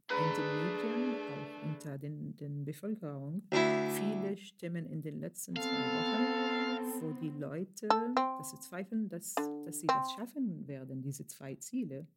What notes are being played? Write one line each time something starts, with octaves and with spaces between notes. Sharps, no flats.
A3 D4 G#4 B4 A#5
D2 D4 E4
B3 C4 A4 F5
A4
C4
D3
C4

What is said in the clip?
in den Medien, auch unter den, den Bevölkerung, viele Stimmen in den letzten zwei Wochen, wo die Leute dass sie zweifeln, dass, dass sie das schaffen werden, diese zwei Ziele,